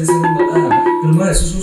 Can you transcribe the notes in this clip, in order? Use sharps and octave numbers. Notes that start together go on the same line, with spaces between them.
F4
D#4
F4
F4
D#4
F4